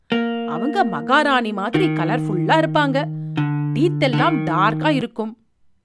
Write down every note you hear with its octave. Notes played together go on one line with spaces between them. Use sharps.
A#3
D#3
D3
D3
D#3